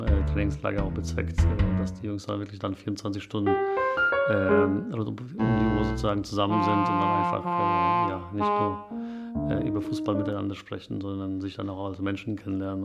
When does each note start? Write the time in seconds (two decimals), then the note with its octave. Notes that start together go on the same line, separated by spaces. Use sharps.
0.07 D2
0.78 E2
1.38 E2
1.59 F#2
3.46 G4
3.77 C5
3.97 F6
4.12 C#5
4.49 G#3
5.39 B1 A2
6.50 F3
7.46 F3
8.40 G#3
8.91 A#3
9.35 D2
9.58 D#4
9.84 D#4
10.15 D4